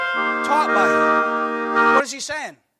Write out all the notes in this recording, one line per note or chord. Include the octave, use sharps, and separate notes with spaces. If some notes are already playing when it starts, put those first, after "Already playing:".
Already playing: C5 F5
A#3 D#4 G4
A#4 D#5
A#3 D#4 G4
A#4 D#5